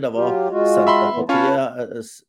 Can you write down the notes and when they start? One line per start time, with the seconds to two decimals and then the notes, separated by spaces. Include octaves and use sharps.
0.15 F#3 F4 G4
0.50 G#3 F4 F#4
0.87 E5 B5 C6
1.12 E3 B3
1.29 C#4 F4 B4 C#5 A5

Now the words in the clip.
Det var Senterpartiet